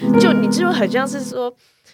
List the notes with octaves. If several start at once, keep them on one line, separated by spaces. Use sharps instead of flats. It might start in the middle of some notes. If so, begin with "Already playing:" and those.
Already playing: C3 E3 G#3 B3
A#4